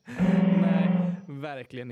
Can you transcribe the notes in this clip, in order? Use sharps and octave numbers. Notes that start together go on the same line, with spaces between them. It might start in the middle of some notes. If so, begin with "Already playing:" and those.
F3 G3